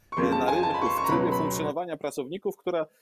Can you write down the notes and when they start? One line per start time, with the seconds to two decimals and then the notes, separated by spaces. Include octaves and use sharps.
0.12 C#6
0.17 F2 C#3 F3 G#3 C6
0.32 A5
0.48 G#5
0.63 A5
0.74 B5
0.81 C#6
0.86 C6
0.98 C#6
1.04 A#5
1.09 C#2 B2 F#3 B5
1.32 B5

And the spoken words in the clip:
e, na rynku, w trybie funkcjonowania pracowników, które,